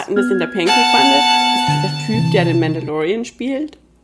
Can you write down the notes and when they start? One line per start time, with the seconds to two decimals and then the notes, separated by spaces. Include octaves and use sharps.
0.16 B3 F6 G#6
0.66 F#5 A5
1.68 D3 A5
2.14 C3 E3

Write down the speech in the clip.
hatten das in der Pancake-Bande. Das ist der Typ, der den Mandalorian spielt.